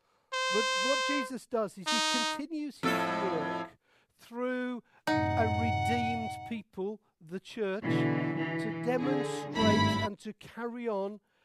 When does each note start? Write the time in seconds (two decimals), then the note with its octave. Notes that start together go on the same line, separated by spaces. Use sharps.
0.33 C5
1.87 D#4
2.83 F2 A2 A4
5.07 F#2 A2 C3 D#4 F#5
7.82 B2 D3 E3
8.39 E3
8.97 D3 G#4
9.54 G#1 G2 A3 E4 B5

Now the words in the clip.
But what Jesus does is he continues his work through a redeemed people, the church, to demonstrate and to carry on